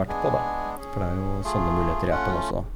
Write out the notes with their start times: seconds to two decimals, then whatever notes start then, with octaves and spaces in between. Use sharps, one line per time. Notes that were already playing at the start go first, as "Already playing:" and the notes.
0.08 G#3 B3 D4 G#4 G#5
0.76 C#4 G#4
1.43 A3 F4 G#4
2.11 A3 C#4 F4 F#5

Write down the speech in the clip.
vært på. da For det er jo sånne muligheter i appen også.